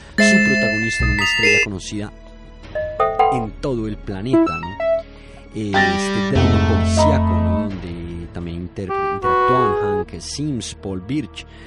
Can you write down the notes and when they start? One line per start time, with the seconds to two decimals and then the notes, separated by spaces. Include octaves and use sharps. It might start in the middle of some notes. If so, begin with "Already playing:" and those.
0.18 G#3 C5 E5 A6 C7 E7
1.00 B1 D#6
1.19 A#5 D#6 B6 F7
1.43 G#4 A#4 C7 D#7 E7
2.75 D#5
2.99 A4 C5 E5 G5 D#6
3.19 A4 B4 F#5 G5 B5 C6
4.33 E4
4.47 E6
4.63 A#5
4.80 E5
5.74 G3 G5 A6 A#6
6.35 C2 F2 G#2 A3
6.97 D#5 A#5 B5
8.89 G4
9.23 F#4 B4
9.56 G#4